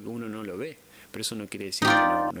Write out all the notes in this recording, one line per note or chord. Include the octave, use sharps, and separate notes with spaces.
D#4 F4 G4 D5